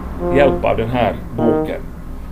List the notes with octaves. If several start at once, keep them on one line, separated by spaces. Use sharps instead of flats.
F3
D#3